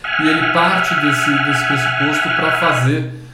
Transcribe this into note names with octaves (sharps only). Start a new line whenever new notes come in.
E5 F#5 G#5 F6